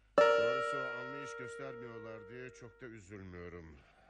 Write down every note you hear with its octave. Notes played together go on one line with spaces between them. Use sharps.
A#4 D5 E6